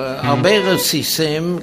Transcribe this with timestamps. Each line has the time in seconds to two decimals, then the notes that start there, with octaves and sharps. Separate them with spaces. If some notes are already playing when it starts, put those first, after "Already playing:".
0.23 B2
0.46 B4